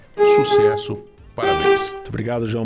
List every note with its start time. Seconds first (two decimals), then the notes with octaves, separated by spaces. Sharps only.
0.19 G#4
1.44 G4